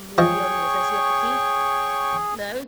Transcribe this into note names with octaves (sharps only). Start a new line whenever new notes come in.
F3 G#4 C#5 D#5 G5 C#6